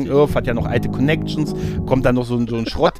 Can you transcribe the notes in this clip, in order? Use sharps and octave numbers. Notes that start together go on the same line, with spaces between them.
F#3
G#1
D#3
G#1
G#2
F#3
D#3
G#2
F#3
F#3
G#1
G#1
F4